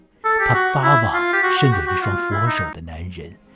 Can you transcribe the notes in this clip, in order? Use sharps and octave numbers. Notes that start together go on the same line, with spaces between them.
A4
G4
F#4
E4
F4
G4
F#4
F#4
G4
F#4
F4
E4
D#4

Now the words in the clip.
他巴望身有一双佛手的男人，